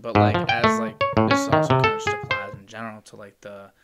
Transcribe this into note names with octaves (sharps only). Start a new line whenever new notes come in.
G#2
F3
G5
A3
C#5
A2
C#4
D#3
C3
A4
G#4
C5